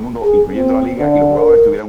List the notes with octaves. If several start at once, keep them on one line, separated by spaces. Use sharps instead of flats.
G#4
C4
D3
A#4